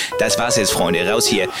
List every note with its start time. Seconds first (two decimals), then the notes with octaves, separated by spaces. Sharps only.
0.12 B4
0.30 D5
0.50 C#5
0.69 A4
0.88 G#4
1.06 G#4
1.26 F#4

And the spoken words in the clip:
das war's jetzt, Freunde, raus hier.